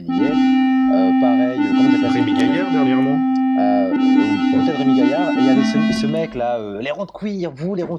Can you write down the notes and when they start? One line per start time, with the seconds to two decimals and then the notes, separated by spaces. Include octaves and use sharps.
0.08 C4
0.18 D4
0.29 C4
1.57 D4
1.72 C4
1.87 D4
2.02 C4
2.17 D4
2.28 D4
2.32 C4
2.47 D4
2.62 C4
3.91 D4
3.96 C4
4.16 D4
4.36 C4
4.56 C4
4.70 C4
4.87 C4
5.01 D4
5.16 D4
5.36 C4
5.55 A3
5.75 A3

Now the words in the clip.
les liait. Euh, pareil, euh, comment il s'appelle Rémi Gaillard dernièrement euh, ou peut-être Rémi Gaillard, et il y avait ce, ce mec là, euh, les ronds de cuir, vous les ronds